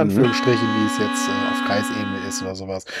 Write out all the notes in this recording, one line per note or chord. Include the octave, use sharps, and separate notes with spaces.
B3 C#4